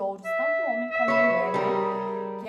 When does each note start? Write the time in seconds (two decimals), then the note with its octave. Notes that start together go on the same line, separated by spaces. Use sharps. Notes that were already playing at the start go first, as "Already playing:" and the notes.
0.25 E5
0.91 E5
1.08 B4 C#5
1.37 G#4
1.54 G3 A#4